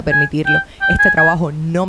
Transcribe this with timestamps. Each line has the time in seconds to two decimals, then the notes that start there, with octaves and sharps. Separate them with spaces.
0.11 G#5
0.46 G5
0.81 G5
0.99 G#5
1.17 G#5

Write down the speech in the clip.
a permitirlo, este trabajo no